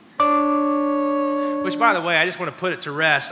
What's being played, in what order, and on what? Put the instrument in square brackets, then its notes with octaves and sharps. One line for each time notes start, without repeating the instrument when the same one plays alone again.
[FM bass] D4 [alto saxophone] C#5 [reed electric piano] D6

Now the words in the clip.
Which, by the way, I just want to put it to rest.